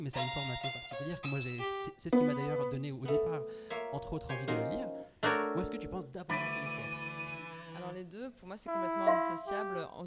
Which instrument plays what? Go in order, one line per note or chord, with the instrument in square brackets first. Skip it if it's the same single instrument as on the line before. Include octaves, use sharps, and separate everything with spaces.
[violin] F5 A#5
F5
C#5
E6
G4
[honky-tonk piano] B3
[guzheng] A3 B3
A#3 F4 C#5 E5
G4 C5 C#5 G5 G#5
F3 A#3 C#4 D#4 F#4 C5
[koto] A3 D4 F#4 A#4 C#5
[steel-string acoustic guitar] D2 [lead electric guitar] E3 [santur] D5 B5 [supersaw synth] D#7
[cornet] E4
[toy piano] E5 F5 C6
[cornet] G4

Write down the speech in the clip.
mais ça a une forme assez particulière que moi c'est ce qui m'a d'ailleurs donné au départ, entre autres, envie de le lire. Ou est-ce que tu penses d'abord à ton histoire? Alors les deux, pour moi, c'est complètement indissociable, en